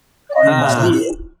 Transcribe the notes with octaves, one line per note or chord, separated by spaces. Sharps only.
D5
D#5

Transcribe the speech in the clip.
Ah. Basti